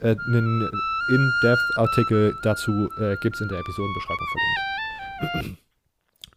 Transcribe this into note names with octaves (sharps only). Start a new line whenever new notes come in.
F6
E6
E6
F6
E6
E6
F6
E6
E6
F6
F6
D6
C#6
C#6
D6
C#6
A#5
G5
A5
G5
F5